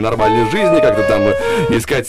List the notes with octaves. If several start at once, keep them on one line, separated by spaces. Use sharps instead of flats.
A4
D#5
C#5
A#4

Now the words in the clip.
нормальной жизни, как-то там э, искать